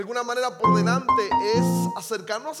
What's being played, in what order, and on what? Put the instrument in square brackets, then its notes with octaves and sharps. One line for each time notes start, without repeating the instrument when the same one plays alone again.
[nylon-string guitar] C3 F3 C4 [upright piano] C6
[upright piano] C6
A#5
[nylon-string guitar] A#2 F3 C4